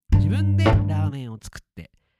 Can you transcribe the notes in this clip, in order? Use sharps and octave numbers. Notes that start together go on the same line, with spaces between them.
G2
A2
G2